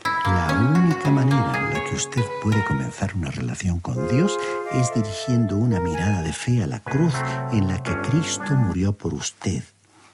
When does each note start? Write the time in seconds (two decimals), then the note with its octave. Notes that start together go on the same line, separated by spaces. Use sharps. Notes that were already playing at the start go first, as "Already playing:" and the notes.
0.05 E4
0.25 A#3
0.49 C#4
0.75 F#4
0.91 F#4
1.05 C#3
1.31 A#3
1.54 G#4
1.75 C#5
2.17 B4
2.52 A#4
3.94 F4 G#4 C5
4.65 D#5 F5 C6 D6
4.90 A4 E5
5.70 A#4
5.94 G#5
6.86 D2 C3 B4 G#5
7.14 F#3 A3 C4
7.86 G1 C#4 D4 F4
8.40 G3 D4 G#5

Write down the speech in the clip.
la única manera en la que usted puede comenzar una relación con Dios es dirigiendo una mirada de fe a la cruz en la que Cristo murió por usted